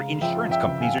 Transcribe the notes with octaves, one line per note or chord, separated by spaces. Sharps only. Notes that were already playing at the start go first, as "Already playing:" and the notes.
Already playing: C#3 G#3 F5 A#5
F3 E5 G5
E5 G5
C#3
F5 G#5